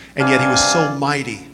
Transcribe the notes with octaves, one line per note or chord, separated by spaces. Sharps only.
G2 C3 D5 F5 G#5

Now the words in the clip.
and yet he was so mighty